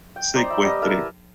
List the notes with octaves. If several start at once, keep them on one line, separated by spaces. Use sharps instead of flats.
G5
D#4 C5 D5 A#5
E5 B5
G3 B3 D#5 B5
E4 A#4 B4 A5